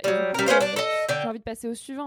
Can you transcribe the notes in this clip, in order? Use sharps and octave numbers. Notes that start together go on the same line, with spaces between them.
F#3 G3
G3 A#4
C#4 B4 C5 F5
D4 D5
A4 D#5
D3 G5